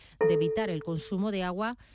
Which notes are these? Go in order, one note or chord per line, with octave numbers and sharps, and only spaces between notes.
E4 A4